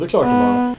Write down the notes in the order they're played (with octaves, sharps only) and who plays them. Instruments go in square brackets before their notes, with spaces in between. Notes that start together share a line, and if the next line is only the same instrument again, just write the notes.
[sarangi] B3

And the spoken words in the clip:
det är klart de har.